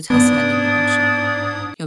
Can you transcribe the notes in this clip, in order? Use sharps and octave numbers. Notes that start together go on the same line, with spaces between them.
G#2 B3 D4 D#6 G#6